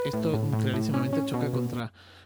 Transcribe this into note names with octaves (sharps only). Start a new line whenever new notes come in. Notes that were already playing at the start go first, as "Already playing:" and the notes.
Already playing: B4
A2
A2
A2
A2
C#4
C#4
B2
B2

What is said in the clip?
Esto clarísimamente choca contra